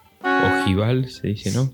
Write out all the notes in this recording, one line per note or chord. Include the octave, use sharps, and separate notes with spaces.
C#4 F#4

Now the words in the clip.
ojival, se dice, ¿no?